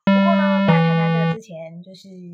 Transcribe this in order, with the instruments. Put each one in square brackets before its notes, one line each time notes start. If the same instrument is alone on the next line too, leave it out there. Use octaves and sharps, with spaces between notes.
[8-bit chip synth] G3
E3